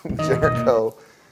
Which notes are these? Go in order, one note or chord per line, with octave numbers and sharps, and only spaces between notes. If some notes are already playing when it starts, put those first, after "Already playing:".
E3
D#3 D#5
B2
B2 D#5
A#2